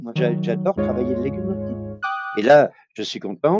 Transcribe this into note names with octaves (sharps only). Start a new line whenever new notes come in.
D#3 F#3
G1 D#2 G#2 G#3 F4 C#5
G5 D6 D#6 F#6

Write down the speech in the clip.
Moi, j'adore travailler le légume aussi. Et là, je suis content.